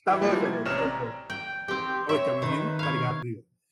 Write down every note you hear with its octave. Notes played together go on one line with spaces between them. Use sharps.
E3 E4 G4
F3 G3 G#3 A#3 E4 F#4
G#6
A1 C3 B4 C#5 F6 E7
D5 A#5
G5
C4 G4 G5
C#5 E5
D#3 B4
C#5 F5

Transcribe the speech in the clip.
Tá bom, Janete, tá bom. Oi, tá me ouvindo? Tá ligado, Lio?